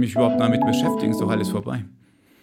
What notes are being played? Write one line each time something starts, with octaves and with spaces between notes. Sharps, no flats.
B3 E5
B3
E5
C#3
G#5
B3
A3 B5
D#4
F#3
F#3